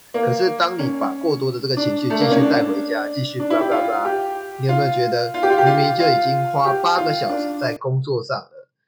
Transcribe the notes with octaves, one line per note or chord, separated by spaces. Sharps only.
A#3
C#4
D4
A3
A#3
C#4
D4
D4
E4
G4
F4
G4
F4
F4
G4
F4
G4
F4
F4
G4
F4
D4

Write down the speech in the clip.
可是当你把过多的这个情绪继续带回家，继续巴拉巴拉，你有没有觉得明明就已经花八个小时在工作上了？